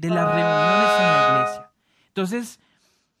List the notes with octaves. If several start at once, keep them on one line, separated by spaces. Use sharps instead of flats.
G#3 D#5 F#5 D#6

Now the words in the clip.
las reuniones en la iglesia. Entonces,